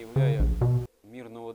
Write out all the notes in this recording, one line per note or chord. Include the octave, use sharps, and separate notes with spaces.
C#3
A#1
B2